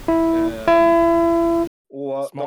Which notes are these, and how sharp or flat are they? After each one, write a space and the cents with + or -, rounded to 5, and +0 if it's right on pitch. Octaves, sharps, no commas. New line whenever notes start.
E4 -5
E4 +30